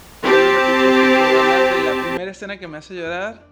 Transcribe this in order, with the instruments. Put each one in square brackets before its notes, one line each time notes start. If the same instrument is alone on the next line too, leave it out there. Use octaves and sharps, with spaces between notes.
[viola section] C4 G4 A5